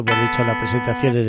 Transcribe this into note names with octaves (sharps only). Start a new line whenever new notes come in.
B3 A4